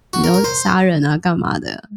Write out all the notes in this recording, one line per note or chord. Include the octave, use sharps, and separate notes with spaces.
F#4
A#4
A#4
C5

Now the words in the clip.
你都杀人啊，干嘛的？